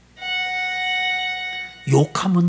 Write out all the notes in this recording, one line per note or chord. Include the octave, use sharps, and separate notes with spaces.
F#5 A#6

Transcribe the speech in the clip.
욕하면